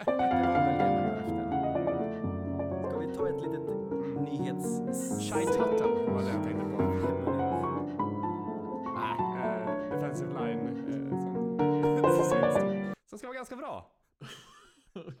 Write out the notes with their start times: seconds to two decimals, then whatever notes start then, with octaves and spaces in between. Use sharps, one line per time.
0.07 C4 D5
0.19 F#5
0.31 F2 F5
0.43 F5
0.55 D3 F5
0.80 G3 F5
1.04 A3
1.27 E2
1.51 C#3 F#5
1.63 D#5
1.75 F3 D5
1.87 D5
1.99 A3
2.24 F#2
2.47 C#3
2.59 D5
2.71 F#3 C#5
2.84 C5
2.95 C4 A#4
3.19 C#3 A4
3.43 E3 A#4
3.67 G3 A4
3.91 C#4 A#4
4.16 D3
4.39 F#3
4.64 A#3
4.87 C4
5.11 G#2
5.35 E3 A#4
5.47 B4
5.59 A3 B4
5.72 A4
5.83 B3 A#4
6.07 G2
6.32 D#3
6.55 G3
6.79 F#2 A#4
7.03 F#2 B4
7.27 C#3 C5
7.39 F#5
7.51 F3 G#5
7.63 C#6
7.75 D4
7.99 G#2 B5
8.23 F3 A5
8.47 A3
8.72 C4
8.86 C#6
8.94 A#2 C6
9.02 B5
9.10 A#5
9.19 F#3 A5
9.43 A3 E5
9.67 D4 C#5
9.91 D3 B4
10.15 F3
10.39 A#3
10.63 C#4
10.87 C#3
11.12 F#3
11.35 A#3
11.59 D3 A#4
11.83 D3 A#4
12.04 C5
12.07 F3 B4
12.19 C5
12.31 A#3 C#5
12.43 D5
12.55 G3 D5